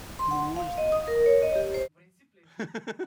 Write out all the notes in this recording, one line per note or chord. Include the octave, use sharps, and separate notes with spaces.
C6
F#5
F5
D#5
D#6
A#4
C#5
D#5
G4
C5